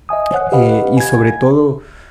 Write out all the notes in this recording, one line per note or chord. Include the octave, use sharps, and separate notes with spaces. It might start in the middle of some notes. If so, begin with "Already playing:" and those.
D#5 E5 G#5 D#6
C5 C#5 F#5 F#6
G4 B4 D#5 F5 F#5 B5
G#5 G#6